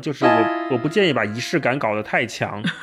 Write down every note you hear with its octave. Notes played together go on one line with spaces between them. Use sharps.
E4 F4 D#5 G#5 A5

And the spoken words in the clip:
就是我我不建议把仪式感搞得太强，